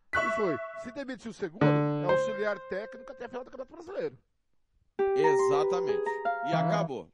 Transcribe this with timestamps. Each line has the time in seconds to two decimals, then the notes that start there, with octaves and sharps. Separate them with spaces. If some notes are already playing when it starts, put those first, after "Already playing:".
0.13 E5 C#6 F#6 B6
1.61 D3
2.09 C5
4.99 G4
5.24 A#5
5.39 C6
5.53 B4
5.88 G#4
6.06 A#5
6.25 F5
6.52 E3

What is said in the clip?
e foi. Se demitiu o segundo, é auxiliar técnico até a final do Campeonato Brasileiro. Exatamente. E acabou.